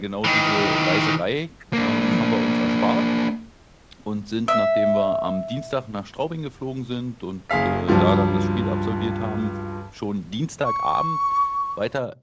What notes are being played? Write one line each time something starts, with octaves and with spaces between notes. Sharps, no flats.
D#3 E3
A#3 D4
E5
F#1 G#4 F5 B6
C#2 G2 F3 F#3
C#6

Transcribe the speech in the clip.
genau diese Reiserei ähm, haben wir uns erspart und sind, nachdem wir am Dienstag nach Straubing geflogen sind und äh, da dann das Spiel absolviert haben, schon Dienstagabend weiter